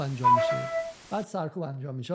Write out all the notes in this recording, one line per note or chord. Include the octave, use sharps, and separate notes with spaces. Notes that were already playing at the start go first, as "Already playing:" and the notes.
B5
E5
E5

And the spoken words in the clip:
انجام میشه. بعد سرکوب انجام میشه.